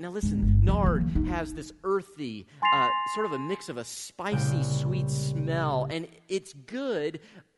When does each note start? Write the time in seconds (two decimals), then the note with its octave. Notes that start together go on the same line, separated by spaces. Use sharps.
0.23 G#2 D3
0.42 G1
0.69 F3 A#3
0.84 E3 A#3
1.15 D#4
2.62 G#5 C6 A6 A#6 C7 F7
4.31 C2 A#2 C#3 G#3 G5 D7